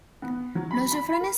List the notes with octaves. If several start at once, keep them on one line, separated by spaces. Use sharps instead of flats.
B3
F#3
B5
B5
A#4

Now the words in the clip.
Los refranes